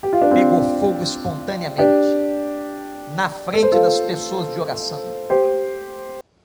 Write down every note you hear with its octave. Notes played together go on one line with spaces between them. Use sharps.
G4
F4
D4
C4 F4
D4 G4
A4
C5
F4 A4
G4 C5